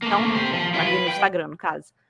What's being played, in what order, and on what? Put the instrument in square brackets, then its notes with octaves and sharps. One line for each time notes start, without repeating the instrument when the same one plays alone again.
[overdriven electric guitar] A3 A#3
G4 C5
F3
E4 F4
B4
G5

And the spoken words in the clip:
Então, ali no é. Instagram, no caso,